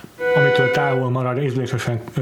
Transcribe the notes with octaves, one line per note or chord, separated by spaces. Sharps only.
B4 F#5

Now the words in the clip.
amitől távol marad ízlésesen